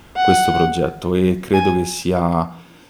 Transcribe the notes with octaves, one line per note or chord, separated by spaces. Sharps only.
F#5
G#5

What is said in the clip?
questo progetto e credo che sia